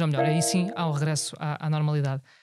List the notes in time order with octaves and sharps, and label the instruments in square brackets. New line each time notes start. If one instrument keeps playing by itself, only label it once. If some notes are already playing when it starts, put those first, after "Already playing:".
[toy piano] E4 A#4 D5 E5 F5 G5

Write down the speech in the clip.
ou melhor, aí sim há o regresso à, à normalidade.